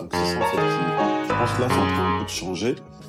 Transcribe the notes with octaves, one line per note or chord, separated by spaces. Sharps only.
F2
A#4 C#5 A5 A#5
D#3 G#4
G#3 D#4 F#4 C#5 G#5
G#1 B4 E6
F#2 G#4 C6